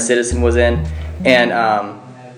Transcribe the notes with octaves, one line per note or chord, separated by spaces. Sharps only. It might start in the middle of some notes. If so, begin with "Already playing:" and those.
Already playing: A#3
D#2
D#3
F#3